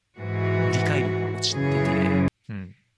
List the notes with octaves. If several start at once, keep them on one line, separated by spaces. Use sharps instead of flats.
G#2 E3 F#4
F#2 C#3 E3 G#4